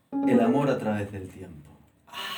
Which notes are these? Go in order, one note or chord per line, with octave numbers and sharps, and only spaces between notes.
C#4
C#4
B3
A4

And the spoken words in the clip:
El amor a través del tiempo.